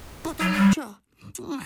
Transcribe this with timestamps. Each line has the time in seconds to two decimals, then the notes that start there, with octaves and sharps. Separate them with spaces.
0.40 F#3
0.53 G3